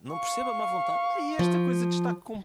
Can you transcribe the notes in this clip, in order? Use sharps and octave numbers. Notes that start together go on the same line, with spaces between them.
F5 C#6
F3